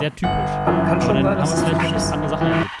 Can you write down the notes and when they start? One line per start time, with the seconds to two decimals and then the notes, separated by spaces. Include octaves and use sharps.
0.24 G1 F#5
0.67 F#2 E3
1.09 G1
1.52 F#2 E3
1.95 G1
2.41 E3